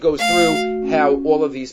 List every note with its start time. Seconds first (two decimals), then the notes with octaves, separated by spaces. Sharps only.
0.19 A3 F5
0.50 F#4
0.83 C#4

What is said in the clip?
goes through how all of these